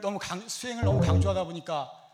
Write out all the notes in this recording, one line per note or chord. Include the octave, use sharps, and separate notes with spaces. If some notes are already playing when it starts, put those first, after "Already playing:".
G2
C3
F3
F#2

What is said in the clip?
너무 강, 수행을 너무 강조하다 보니까